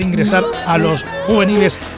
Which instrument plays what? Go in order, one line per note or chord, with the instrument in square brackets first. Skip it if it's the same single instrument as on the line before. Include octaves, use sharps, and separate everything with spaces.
[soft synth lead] G#3
A#4
F#5
G#3
G#6
C#5
G#4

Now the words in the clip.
ingresar a los juveniles